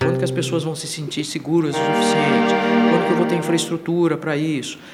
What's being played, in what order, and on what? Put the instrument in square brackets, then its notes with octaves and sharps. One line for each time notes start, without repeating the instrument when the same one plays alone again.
[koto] C3
[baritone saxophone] D#3 [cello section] G3 D5 F5 [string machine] A#3 G4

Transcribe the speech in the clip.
Quando que as pessoas vão se sentir seguras o suficiente? Quando que eu vou ter infraestrutura para isso?